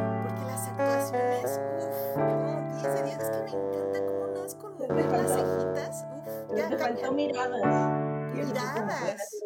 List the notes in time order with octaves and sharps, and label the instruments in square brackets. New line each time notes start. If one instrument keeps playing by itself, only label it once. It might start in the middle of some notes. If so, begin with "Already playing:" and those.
Already playing: [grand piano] A2 F#3 C#4 G4 [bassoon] A3
[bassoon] C#4
B3
B2
C#3
[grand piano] D3 A3 E4 G4
[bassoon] C#3
A2
G2
[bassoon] F#2 [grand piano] D3 A3 E4
[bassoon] A2
G2
A2
G2
[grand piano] D3 A3 D4 F#4